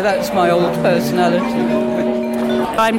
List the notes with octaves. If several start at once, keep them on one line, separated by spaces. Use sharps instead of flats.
A#3 D5
F#4
A#3
A#3
A#3
A#3
F#4 D#5
F#4
A#3
F#4